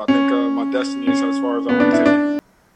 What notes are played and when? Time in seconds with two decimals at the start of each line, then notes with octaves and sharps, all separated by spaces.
0.08 C#4
1.07 C#4
1.69 B3
1.80 D4
1.92 E4
2.06 D4